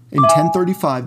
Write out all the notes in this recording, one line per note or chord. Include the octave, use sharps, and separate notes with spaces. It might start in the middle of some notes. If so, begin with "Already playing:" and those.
D6
E5
G#5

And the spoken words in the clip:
in 1035,